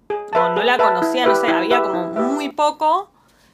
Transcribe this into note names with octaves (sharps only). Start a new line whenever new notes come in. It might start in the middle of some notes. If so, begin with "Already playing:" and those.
G#4
B4 E5 A5
G#4
B4 E5 A5
E4
G4 B4 E5
E4
G4 B4 E5
E4
G4 B4 E5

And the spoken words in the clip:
O no la conocía, no sé, había como muy poco.